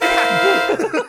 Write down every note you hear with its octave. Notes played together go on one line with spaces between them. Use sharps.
E4 A#4 C5 F5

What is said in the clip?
干？